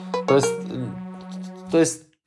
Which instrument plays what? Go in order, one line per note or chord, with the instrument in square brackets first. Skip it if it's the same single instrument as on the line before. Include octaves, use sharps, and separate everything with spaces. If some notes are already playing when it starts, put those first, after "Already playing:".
Already playing: [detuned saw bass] F#3
[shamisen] B4
C#5
A#4
[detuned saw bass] F#3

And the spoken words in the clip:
to jest, to jest